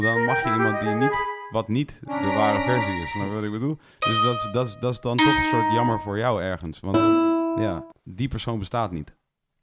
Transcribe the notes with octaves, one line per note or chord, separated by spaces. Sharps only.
A#6
A#4
G5
E4
G4
D#5
G#4
G#4
B5
C#4 D4 A#5 B6 D7
D#5
D#4
E4